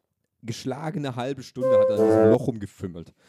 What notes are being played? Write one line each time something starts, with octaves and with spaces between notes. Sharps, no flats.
C5
A2 A4